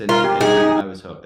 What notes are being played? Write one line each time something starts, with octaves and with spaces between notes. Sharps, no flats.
F4 A#4
G4
D#4 G#4
D#4